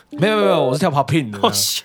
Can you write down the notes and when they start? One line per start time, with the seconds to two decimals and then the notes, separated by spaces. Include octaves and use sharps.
0.12 D4
0.41 F#4 B4 D#5